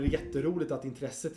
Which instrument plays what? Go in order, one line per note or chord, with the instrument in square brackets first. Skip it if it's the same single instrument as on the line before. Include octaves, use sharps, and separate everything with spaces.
[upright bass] F4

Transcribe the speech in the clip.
det är jätteroligt att intresset